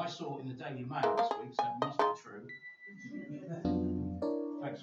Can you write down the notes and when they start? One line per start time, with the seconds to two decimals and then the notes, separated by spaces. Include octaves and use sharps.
1.03 E3 G#3 A#3
1.17 A#3 F5
1.31 G#4
1.59 G#5
1.82 D#5
1.99 G#3 D#4 F4
2.49 B6
3.65 F2 F#3 B3 D4 F4
4.22 D4 E4 A#4 C#5 D5